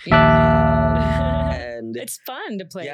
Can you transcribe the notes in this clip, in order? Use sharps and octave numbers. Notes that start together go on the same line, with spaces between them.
A#1 D#2 E5 A5 D6 F#6